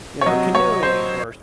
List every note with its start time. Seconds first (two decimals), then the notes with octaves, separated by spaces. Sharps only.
0.21 C#5
0.26 C3 F#3 D#5
0.55 C#5
0.83 C5